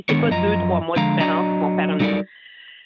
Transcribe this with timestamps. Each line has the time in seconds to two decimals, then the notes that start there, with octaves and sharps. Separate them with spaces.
0.09 D#3 G#3 B3 D4 A#4 C#5
0.30 F#2 F3 D#5 A#5
0.96 D3 F3 G#3 F5 A#5
1.20 F#3 D4 D5 D#5 A#5
2.00 F#3 G3 D#4 A4 A#4 D5